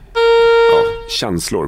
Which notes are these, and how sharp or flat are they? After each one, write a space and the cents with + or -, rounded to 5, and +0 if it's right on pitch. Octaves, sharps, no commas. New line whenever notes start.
A#4 -15